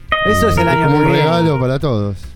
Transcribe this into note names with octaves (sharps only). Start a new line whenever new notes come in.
D#5
A#4